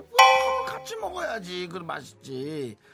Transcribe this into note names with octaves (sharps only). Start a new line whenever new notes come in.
C5 G5 A5 C6 B6 D7